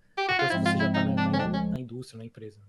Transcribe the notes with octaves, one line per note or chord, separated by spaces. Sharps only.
G4
F#4
F4
G#2 F3 G#3 C4 E4
F4
E4
D#4
D4
C#4
D2 D3 F3 G#3 D4
C#4